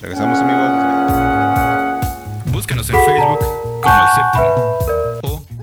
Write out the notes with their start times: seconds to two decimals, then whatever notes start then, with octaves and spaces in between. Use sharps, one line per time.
0.14 C#2 A#2 C#4 G#4 F#5
2.93 F#4 G#4 A4 F#5 B5 B6
3.18 D5 A5 A#5
3.34 A#4
3.84 F#5 G#5 A5 C#6 F#6 G6
4.35 B4 E5 B5
4.88 A#4 D5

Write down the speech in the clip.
Regresamos, amigos, no se vayan. Búscanos en Facebook como El Séptimo o